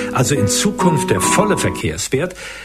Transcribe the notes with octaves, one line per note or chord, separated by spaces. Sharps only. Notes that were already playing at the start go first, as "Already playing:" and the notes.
Already playing: G#2 B3
B3
F#3 A#5
C#6
D#2 B5